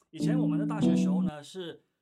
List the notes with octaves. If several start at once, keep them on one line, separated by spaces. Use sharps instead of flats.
E3 A3 D4
D3 F#3 B3 E4